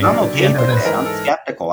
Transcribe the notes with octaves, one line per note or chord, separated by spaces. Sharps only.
D#2 D3 F#3 D5
D5
C5
B4
G#2 E3 A#4
A4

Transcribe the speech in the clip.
And I'm okay with this, it. I'm skeptical.